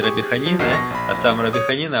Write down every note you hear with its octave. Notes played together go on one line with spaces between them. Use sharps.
G4 G#4 C#6
F3
A#1 D#2 F#4 A#4 D#5 C7
B2 C#6 A#6
A#1 B5
C#5 D#6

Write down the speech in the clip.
Рабиханина, а сам Рабиханина